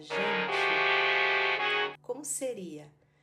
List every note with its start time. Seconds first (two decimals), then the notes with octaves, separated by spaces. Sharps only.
0.11 A2 D3 C#4 D#4 A#4
0.48 F3 G#3 A3 F#4 G4
1.58 D#3 F#3 C#4 F#4 G#4